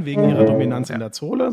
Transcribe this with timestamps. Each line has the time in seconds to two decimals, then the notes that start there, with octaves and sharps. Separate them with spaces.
0.15 G#3
0.21 D3
0.26 G#2
0.32 A2